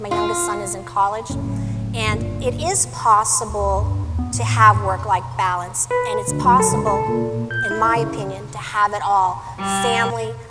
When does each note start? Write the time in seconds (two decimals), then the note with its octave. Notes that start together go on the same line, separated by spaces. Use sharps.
0.11 F4
1.30 F#1 A2 C#4
2.07 G1 A#2
3.49 D2
3.79 G2
4.03 D#2
4.19 B3
4.34 A2
4.74 F#2
5.91 B4
6.28 D2
6.45 F#3
6.60 A4
6.72 C#2
6.87 A4
7.08 A#2
7.51 G6
7.71 E4
7.96 C#3
9.58 G3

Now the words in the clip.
my youngest son is in college. And it is possible to have work life balance, and it's possible, in my opinion, to have it all family,